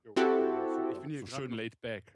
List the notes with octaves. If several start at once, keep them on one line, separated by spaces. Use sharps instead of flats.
C4 E4 F#4 G4 A4